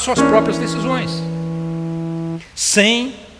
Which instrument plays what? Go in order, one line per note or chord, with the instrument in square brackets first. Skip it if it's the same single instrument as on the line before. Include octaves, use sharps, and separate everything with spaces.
[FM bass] E3 [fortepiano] A#3 C#4 D4